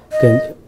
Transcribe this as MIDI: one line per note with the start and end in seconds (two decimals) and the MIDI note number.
0.12 0.39 75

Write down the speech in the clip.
跟